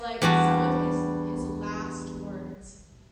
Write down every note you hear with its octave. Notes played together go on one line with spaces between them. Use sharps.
E2 G3 D4 F#4